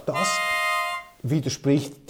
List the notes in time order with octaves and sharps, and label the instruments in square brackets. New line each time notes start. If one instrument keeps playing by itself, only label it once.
[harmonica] D#5 F5 C6